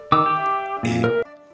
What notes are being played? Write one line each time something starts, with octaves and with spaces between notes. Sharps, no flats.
D#3 D6 E6
G4
A#2
A#4